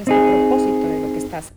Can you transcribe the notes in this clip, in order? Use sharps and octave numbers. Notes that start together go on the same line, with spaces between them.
C4 D#4 G#4